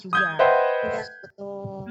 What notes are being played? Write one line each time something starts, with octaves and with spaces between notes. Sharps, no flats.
D#6 G6 G#6
B4 C5 D#5 E5 F#5 G5